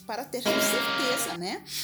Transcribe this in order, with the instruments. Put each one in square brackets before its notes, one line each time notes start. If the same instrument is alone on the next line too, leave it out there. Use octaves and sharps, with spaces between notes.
[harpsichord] G#3 D#4 E4 [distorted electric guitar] A#3 C#4